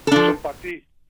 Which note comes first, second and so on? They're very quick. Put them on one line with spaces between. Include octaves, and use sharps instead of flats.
A4 D4 F3